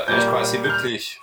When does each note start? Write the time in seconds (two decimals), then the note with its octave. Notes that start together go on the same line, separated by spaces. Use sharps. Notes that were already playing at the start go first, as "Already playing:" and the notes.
0.08 A#2 G3 A#3 G6
0.64 G6
0.70 F6